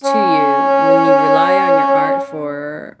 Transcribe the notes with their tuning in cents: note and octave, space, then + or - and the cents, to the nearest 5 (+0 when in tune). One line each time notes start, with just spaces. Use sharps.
C#4 -10